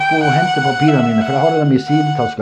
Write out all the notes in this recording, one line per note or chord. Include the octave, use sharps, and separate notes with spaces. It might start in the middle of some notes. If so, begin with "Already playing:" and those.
Already playing: G5
F#5
E5
F#5
F#5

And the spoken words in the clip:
skulle hente papirene mine, for jeg hadde dem i sidetaska.